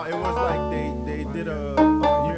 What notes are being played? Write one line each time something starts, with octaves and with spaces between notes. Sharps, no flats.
G#3
D2 A#3
B3
D2 D4
B3
D3
G#3
D2
D3 D#4
D2 D4